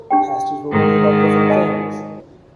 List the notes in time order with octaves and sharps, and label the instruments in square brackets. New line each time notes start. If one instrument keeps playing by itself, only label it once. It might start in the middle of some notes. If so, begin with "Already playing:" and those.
[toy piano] D4 G4 G5
[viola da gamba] G#2 D#3
[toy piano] D#5 G#5 A5